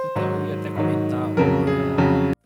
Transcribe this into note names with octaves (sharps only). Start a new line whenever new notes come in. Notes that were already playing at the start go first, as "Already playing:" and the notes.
Already playing: C5
G#2 D#3 F#3
G#2 D#3 F#3
F2 C#3 F#3 A#4
G#4
F2 C#3 F#3